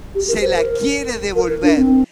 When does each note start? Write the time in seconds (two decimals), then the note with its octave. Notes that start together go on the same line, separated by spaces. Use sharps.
0.15 G4
0.28 A#4
0.41 C5
0.55 A#4
1.35 A#4
1.49 A#4
1.63 D4
1.76 C4